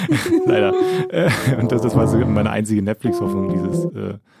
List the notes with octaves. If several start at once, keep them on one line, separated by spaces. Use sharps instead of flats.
F#4
F2 A2
F#1 F#2
F4
G3
F3
E3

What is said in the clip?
leider. Äh, und das, das war so meine einzige Netflix-Hoffnung dieses, äh,